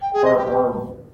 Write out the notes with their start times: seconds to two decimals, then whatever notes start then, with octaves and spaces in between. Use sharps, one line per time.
0.01 G5
0.13 G#4
0.25 D#5
0.36 G4